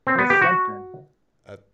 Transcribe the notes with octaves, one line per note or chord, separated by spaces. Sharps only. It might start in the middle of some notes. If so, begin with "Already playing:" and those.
C4
B3
G4
F#4